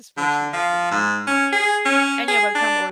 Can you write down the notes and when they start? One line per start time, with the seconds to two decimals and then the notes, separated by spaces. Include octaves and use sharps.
0.17 D3
0.53 F3
0.91 G#2
1.27 C#4
1.52 G#4
1.85 C#4
2.28 G#4
2.55 D4